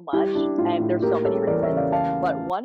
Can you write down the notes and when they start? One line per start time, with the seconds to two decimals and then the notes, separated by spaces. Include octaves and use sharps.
0.13 G3 E4 G4
0.35 D4 E4
0.58 A2 F4
0.80 A2
1.02 A#3 G4 A#4
1.25 G3 A4 C#5
1.47 E2 A#4 D5
1.63 C#5 E5
1.70 C#3
1.77 D5 F5
1.92 F5 A5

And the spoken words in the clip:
much, and there's so many reasons, but one